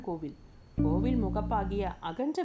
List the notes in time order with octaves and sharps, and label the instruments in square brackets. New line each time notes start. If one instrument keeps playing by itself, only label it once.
[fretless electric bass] A#1 D4